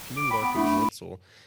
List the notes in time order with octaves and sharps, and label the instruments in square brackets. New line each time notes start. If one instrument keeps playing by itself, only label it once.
[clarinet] D6
[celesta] G5 [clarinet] B5
[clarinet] B3
[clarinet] A3 [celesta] D4 E4 B5